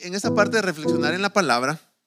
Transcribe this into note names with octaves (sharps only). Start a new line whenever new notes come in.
A2 E3 B3
A2 F3 B3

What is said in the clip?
en esta parte de reflexionar en la palabra,